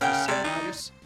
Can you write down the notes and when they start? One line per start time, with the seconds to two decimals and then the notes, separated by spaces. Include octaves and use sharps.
0.01 C#3 A#4 F#5 G5
0.28 C3 E4 D5
0.44 D#4